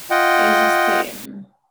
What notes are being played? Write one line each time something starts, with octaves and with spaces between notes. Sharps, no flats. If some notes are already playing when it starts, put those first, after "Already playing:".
F4 D#5 F#5 G5